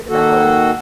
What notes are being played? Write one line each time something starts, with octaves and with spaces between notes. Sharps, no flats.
D#3 A#3 F#4 A4